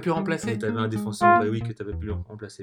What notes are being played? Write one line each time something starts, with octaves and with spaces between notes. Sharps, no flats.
G3
G#3
A#3
G#3
G#3 F4
A#3
G#3
A#2
E2
F2